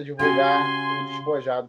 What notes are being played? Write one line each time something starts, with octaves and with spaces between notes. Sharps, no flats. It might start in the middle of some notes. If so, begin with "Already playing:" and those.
C#3 F#4 G4 G#5 C6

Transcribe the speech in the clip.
a divulgar o despojado